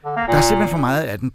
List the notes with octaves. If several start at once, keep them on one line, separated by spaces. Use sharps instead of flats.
D3
A#3
A#2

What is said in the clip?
der er simpelthen for meget af den.